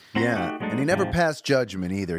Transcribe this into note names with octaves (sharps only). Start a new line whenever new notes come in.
C4 F#4 A#5 C6
A3 D#4 F#4 G4
F#3 G#3 A3 D4 D#4
G#2 C3 F3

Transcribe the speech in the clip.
Yeah, and he never passed judgment either.